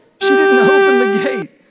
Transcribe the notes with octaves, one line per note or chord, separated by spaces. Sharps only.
G4